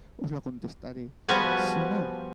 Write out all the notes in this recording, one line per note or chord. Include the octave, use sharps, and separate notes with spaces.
F3 G3 B3 F#4 G#5